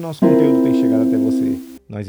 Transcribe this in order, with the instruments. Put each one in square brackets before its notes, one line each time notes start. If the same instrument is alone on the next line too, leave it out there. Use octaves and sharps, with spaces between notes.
[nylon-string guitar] C4 E4 F4 A#4